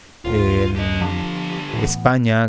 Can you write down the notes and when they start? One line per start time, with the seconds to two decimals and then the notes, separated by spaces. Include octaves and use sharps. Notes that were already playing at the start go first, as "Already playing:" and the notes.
0.25 D1 F4
0.76 G4 D#5
1.01 D3 F3 D4 G4
1.73 A2 E3 B3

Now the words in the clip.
en España.